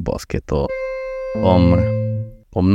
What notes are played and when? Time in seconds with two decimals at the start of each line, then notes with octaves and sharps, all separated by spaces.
0.69 C5
1.35 A2